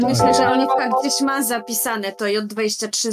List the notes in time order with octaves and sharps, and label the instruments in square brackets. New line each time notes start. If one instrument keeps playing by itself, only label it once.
[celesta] G4 B4 D5 F5 A5 E6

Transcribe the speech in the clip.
myślę, że daje. Oliwka gdzieś ma zapisane, to J23